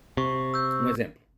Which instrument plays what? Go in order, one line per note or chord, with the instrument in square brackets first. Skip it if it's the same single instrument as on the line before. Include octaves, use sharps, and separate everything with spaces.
[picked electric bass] C3 [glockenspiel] C#6
[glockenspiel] E6 G6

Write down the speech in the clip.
Um exemplo.